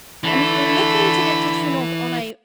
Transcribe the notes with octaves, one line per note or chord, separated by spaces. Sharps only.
D3 E3 A3 A4 B5